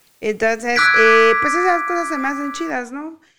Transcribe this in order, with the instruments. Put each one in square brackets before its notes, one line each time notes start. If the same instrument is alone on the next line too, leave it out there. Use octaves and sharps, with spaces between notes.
[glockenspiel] D6 E6 F#6 G#6 B6 D7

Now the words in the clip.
Entonces, eh, pues esas cosas se me hacen chidas, ¿no?